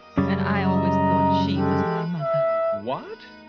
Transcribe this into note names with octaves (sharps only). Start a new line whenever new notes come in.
F#2 C#3 G3
D#5 A#5
G#3 G4 A4
E5